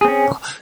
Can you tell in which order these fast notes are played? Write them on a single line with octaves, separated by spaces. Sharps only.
G#4 C4 C#4